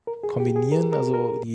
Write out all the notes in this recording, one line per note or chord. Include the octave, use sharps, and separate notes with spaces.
A#4
G#4
G4
G#4
A#4
A#4
A#4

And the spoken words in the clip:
kombinieren. Also die